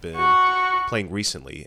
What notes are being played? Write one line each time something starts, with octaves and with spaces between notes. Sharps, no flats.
F#4 C#6